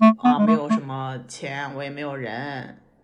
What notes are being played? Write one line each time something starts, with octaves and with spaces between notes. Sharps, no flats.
A3
B3
G#3
A3
A3